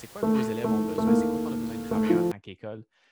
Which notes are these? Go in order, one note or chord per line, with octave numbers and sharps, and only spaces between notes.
A3
A3
A3
A#3
A3
F3